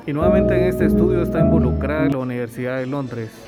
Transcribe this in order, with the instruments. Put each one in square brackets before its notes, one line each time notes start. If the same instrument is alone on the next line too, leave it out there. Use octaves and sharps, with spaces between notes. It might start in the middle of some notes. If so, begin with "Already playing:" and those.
[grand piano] B1 B2 G#3 D#5
B1 B2 G#3
D#2 C#3 G#3 E5
C#3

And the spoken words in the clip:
Y nuevamente en este estudio está involucrada la Universidad de Londres.